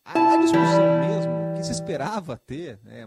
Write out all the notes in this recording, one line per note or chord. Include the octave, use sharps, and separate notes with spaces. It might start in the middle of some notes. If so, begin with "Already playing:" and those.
E4 A5
E3 G3 E4